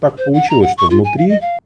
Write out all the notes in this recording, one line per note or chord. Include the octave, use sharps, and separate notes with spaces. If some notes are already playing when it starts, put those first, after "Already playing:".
C5
F#5
A#5
F#5
C#6
F4
G#5
F5
D#5
F5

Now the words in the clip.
так получилось, что внутри,